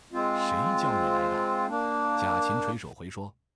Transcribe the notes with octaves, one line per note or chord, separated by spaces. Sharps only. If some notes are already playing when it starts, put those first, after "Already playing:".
G#3 C4 F4
A#3 D4